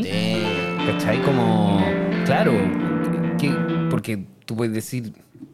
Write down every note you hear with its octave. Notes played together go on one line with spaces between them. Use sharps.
F2
F3
A4
F2
D3 A4
F2
G4
F3
F2
D3
G3
F2
F3 A3
F2
A3
A#3
D3
E3
F2
F2
E3
E3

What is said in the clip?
te- ¿Cachai? Como, claro, que, porque tú puedes decir,